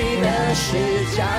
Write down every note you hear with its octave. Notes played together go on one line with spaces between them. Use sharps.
F#3
D#3
C3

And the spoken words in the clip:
的十架，